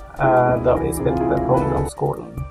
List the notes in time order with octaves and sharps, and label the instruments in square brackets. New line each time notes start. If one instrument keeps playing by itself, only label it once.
[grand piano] G#3 E4 G#4
D2
E3
C3 G#4
F4
G#3 E4 G#4
D2 B4
A4
G#4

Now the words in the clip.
uh, da vi spilte på ungdomsskolen.